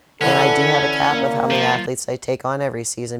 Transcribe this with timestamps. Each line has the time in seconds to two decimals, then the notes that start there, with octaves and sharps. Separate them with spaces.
0.21 D3 E3 C#4 A4
1.10 A#3
1.51 F3